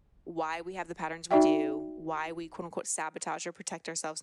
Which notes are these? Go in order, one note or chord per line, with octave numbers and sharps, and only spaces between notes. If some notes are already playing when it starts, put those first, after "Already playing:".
D#4 F#4 D5 E5 G5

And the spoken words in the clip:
why we have the patterns we do, why we quote unquote sabotage or protect ourselves